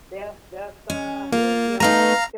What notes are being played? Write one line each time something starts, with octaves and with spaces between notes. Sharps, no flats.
C#4
A#3 F4
A3 B3 D#4 F5 A#5